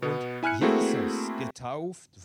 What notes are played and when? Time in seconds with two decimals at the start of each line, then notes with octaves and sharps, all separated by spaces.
0.02 B2 B3
0.43 E4 G#5 F6 F#6 C#7
0.61 A3 A#3 C4 E4 F#4 G#4